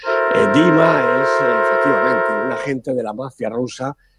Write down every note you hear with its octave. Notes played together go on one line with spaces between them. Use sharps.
E4 F#4 A4 A#4 C5